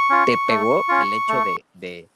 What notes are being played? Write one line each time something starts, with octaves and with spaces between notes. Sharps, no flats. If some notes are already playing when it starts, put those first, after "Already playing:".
Already playing: C#6
C#4 F4
A3
C#4 F4
A3